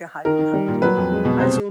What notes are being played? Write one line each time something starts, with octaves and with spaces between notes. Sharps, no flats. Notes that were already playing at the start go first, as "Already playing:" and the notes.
D#3 A#4
D#3
G3
A#2
F#3 B4
F2
G#3
B2
C3 C5